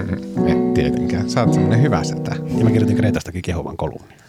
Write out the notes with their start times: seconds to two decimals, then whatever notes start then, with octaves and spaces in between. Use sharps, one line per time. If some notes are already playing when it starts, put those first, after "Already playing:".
Already playing: G3 B3 E4
0.35 B2 F#3 A3
1.43 D#3 F#3 B3
2.51 B2 F#3 A3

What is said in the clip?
ei tietenkään. Sä oot semmoinen hyvä setä. Ja mä kirjoitin Kreetastakin kehovan kolumnin.